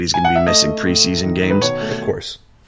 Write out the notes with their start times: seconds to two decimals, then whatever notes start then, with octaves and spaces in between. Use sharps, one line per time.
0.14 G#5
0.25 F#5
0.35 E5
0.47 A3 D#5
0.66 A3
0.86 A2
1.04 A3
1.24 D#3
1.43 D#3
1.50 B4
1.62 B2 C#5
1.81 A3